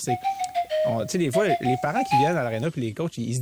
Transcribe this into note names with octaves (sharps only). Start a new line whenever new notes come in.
F#5
G5
F#5
F5
D#5
E5
F5
F#5
G5
G#5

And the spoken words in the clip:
C'est tu sais, des fois, les parents qui viennent à l'aréna puis les coachs, ils, se